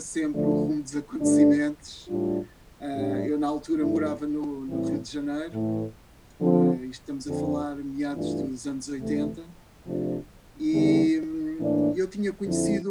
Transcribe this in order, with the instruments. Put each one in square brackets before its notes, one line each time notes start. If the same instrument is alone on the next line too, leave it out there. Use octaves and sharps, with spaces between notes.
[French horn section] D2 D3 F3 A3 D4
G2 D3 A3 D4
A2 G3 D4 F4
A2 G3 D4
G2 F3 A3 E4
A2 E3 G3 C4 E4
A2 E3 A3
D3 F3 C4
F2 D3 F3 C4
G2 E3 A3 D4 F4
D2 C3 E3 A3
C3 F3 A3 D4 F4
E2 D3 G3
A2 E3 A#3 D4
F2 D3 F3 C4 E4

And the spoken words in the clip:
sempre o rumo dos acontecimentos. Uh, eu, na altura, morava no, no Rio de Janeiro, uh, estamos a falar meados dos anos 80, e um, eu tinha conhecido